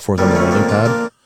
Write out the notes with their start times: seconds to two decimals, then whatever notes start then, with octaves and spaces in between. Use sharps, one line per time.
0.18 F2 D3 F3 G3 A#3
0.31 D4
0.35 A3 C#4
0.51 A#3 D4
0.69 D4 F4
0.86 A#3 D4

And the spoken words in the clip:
forth on the landing pad,